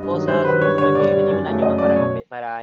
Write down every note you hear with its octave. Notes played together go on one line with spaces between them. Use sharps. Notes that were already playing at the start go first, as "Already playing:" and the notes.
Already playing: G2 D#5
D#3 F#3
G2 C5
D#3 F#3 B4
G2 C#5
D3 G3 C#5
G2 D5
D3 G3
F#2
C#3 F#3 A3
F#2 D#5
C#3 F#3 A3 D5
B2 C#5